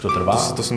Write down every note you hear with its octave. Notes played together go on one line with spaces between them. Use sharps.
B2 F#3 B3 F#4 D6
B2 F#3 B3 F#4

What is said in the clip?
to trvá. To, to jsem